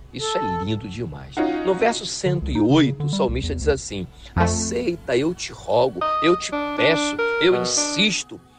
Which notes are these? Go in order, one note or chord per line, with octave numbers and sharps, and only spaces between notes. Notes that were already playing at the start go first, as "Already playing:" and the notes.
A4
C#4 D#4 F4 F#4
D3
C#2
D#4
C#3
D3
G3
C2
E2
D2
F2 A3
D#5
D4
D4
A#4
B2
D4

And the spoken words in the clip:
Isso é lindo demais. No verso 108, o salmista diz assim: Aceita, eu te rogo, eu te peço, eu insisto,